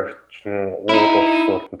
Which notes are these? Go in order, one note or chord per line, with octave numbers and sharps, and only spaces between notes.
D#4 E4